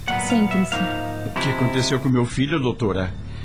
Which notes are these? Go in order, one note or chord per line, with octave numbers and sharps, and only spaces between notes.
A#2 F#3 B3 F#5
F5
E5
G#2 F3 A#3 D#4 F5
C3 F3 G#3 C4 E4